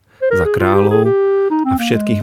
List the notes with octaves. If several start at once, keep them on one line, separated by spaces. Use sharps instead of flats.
C5
A#4
G#4
F4
G4
G#4
G4
D#4
C4
A#3
G#3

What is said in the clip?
Za kráľov a všetkých